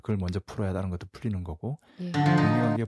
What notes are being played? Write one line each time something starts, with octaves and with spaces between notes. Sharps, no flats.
D3
F3
D#4